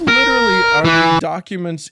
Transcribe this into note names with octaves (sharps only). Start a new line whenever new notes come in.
A#4
E3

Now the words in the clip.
literally are the documents